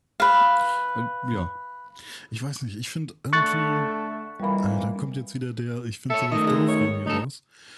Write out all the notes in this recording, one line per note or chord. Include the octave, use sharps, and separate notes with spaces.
B4 F5
D3 A3 A4 C#6 F#6 A6
F2 E3 G3 A#3 B5
A4 C#5 E5
D#3 A3 D#5
G#3
C#5
D2 D#4 A4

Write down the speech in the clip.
ja. Ich weiß nicht, ich finde irgendwie, äh, da kommt jetzt wieder der, ich finde sowas doof René raus.